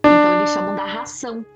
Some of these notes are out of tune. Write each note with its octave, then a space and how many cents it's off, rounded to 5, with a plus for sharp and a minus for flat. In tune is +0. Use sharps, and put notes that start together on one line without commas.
D4 +15